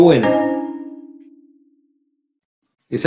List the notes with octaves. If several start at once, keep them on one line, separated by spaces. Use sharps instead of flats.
C#4 D4 E4 C5 D#5 G#5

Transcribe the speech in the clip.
bueno? Es